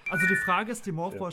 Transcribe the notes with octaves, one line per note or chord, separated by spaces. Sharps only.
D7
F#6
A#6
A6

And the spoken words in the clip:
Also die Frage ist, die Morphball Ja.